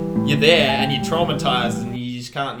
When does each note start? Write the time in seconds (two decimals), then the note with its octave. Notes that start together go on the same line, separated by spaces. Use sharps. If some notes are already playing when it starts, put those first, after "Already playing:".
Already playing: E3 G3
0.16 A2
0.37 A2
0.57 A2
0.68 G#5
0.79 A2 G5
1.00 G3
1.22 E3
1.44 G3
1.64 A2